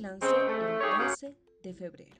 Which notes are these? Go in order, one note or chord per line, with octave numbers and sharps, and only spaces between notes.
C#3 G#3 C4
A3
D#4 G4 G#4 C#5
F#2 C#3